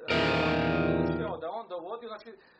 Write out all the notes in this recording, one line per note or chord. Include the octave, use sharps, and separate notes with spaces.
E2 A#2 D#3 A#4 D#5 E5